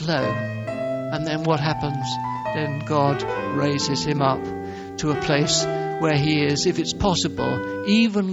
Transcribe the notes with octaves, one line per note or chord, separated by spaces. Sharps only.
C5
A2 D#5
C3 E5
D#3
F#5
B2 G5
A5
G5
G5
A5
A5
B5
A5
A2 D#5
F#4
G4
A4
B4
G2 C5
E2 A4
F#4
F#2 G4
F#2
G4
D#3 F#4
E4
E4
G4
F#2
E2
F#2
G2 B4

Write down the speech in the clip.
low. And then what happens? Then God raises him up to a place where he is, if it's possible, even